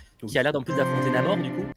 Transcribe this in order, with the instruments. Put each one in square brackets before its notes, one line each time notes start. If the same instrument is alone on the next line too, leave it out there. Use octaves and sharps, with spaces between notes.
[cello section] C3 F3 D4 [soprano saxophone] C5